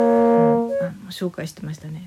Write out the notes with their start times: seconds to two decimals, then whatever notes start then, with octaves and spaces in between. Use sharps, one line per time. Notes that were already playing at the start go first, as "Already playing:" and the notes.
Already playing: A#3 C#5
0.69 C#5